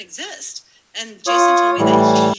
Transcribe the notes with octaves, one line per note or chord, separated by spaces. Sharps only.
F4 C#5 D#6
A2 E3 G3